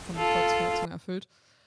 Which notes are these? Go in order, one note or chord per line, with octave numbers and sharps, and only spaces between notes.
F4 A4